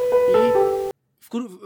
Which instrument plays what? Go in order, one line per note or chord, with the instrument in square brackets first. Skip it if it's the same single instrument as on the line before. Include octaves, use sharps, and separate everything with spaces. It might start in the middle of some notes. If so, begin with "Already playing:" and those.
Already playing: [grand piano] B4
B4
A4
G4